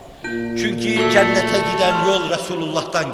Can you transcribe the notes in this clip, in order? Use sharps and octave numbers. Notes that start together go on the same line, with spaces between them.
A#2 F4 G6
A3 F#4 A4 E6
C6 F6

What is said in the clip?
Çünkü cennete giden yol Resulullah'tan